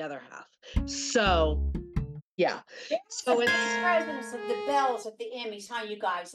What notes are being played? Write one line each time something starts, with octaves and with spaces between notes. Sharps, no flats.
C#4
C#2
F4
D3
A3 A#4 C5 F5 G#5 G#6
G#4